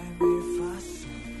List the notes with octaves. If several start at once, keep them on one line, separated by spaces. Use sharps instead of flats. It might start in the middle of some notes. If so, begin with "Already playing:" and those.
F4 G#4